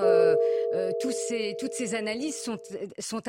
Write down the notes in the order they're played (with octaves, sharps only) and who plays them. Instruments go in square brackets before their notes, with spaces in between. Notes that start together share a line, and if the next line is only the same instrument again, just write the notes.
[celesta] G#4 A#4 E5